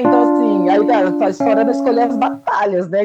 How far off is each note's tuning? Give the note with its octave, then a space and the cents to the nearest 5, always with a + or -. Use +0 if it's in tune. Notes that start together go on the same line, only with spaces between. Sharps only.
D4 +0 F4 +0
C#4 +0 E5 +40